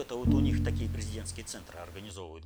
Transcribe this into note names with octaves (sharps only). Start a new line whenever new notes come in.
F1 A#3 D4